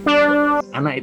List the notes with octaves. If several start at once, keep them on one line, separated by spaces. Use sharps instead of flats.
D4